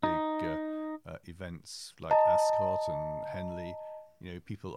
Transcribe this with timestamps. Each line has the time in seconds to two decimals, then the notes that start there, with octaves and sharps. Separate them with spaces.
0.03 D#4
2.11 D#5 A5 A#5